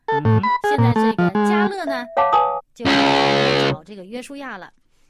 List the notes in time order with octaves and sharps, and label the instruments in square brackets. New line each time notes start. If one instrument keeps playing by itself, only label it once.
[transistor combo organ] A4
A2
B5
G#4
A#2
A3
F3
G#3
[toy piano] E5
C#5 F5 F#5 A5 D6
B4 G#5 A5 D#6
[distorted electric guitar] C#2